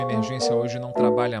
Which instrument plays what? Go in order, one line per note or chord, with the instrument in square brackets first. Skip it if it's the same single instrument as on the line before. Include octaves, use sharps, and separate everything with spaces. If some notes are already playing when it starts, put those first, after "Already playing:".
Already playing: [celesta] G#4 C5 F5 G#5 C#6
[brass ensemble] A3
[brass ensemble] A#3 [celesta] B4 D5 F#5
[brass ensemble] A3 [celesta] D#4 F#4 B4 E5 A5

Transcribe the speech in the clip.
emergência, hoje não trabalha